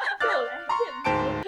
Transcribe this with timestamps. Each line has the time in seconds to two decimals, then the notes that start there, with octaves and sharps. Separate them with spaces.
0.20 D5 F5 D6 F6 F#6 A6
0.69 A#5 C6 C#6
1.04 D1 G#2 C5 G5 A5 D7